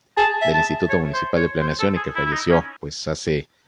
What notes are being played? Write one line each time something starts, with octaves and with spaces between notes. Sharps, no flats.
G#4 A5
E5
A5
C#5
C5
C#5
C5
A4
G#4
E4
E4
D#4
C#4